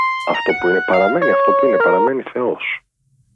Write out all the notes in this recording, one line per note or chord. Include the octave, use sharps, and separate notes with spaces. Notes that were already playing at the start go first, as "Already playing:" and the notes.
Already playing: C6
A#5
F#5
F5
C#5
A#4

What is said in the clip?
αυτό που είναι, παραμένει αυτό που είναι, παραμένει Θεός.